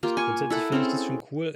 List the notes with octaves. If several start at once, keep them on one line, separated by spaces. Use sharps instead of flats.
A#3 F4 G4
G#5 C#6
E4 A4 F#5
C4 C#4 G#4 A4